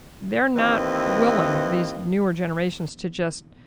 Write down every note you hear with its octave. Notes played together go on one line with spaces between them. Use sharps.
D#2 E3 C4 B4 D#5